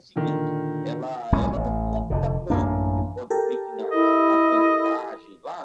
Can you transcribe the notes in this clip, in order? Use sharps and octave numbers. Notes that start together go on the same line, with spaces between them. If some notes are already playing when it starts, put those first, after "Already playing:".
A#2 D3 D#3
D1 B1 G#3 C#4
A1
F1 D3
A1 F#2 A#3 D4
G4 A4 A#4
E4 D#5